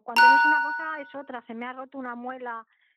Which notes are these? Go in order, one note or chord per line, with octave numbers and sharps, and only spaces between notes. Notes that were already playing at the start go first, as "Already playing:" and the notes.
A#5 F#6